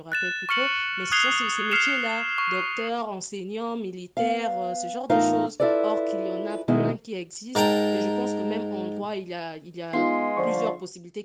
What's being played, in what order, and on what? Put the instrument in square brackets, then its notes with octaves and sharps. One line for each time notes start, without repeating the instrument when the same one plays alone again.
[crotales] F#6 A6 E7
C#6 F6 C#7 F#7
D#6 F#6 G#6 C7 F7 G7
F6 C7 C#7 E7 F7
C#6
[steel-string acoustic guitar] B3 F5
E2 A2 D#4 F4 A#4 F5
E4 F4 A4 B4 D5
B2 D#3 G#3 B3 E4
[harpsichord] G#2 A#4 G5 A5 A#5
[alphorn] G#3 [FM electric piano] B3 D#4 F4 [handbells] F5 C6 C7
[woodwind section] D3 F3 [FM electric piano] C#6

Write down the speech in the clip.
rappelle plus trop. Mais ce sont ces, métiers-là, docteur, enseignant, militaire, euh, ce genre de choses. Or qu'il y en a plein qui existent. Et je pense que même en droit, il y a, il y a plusieurs possibilités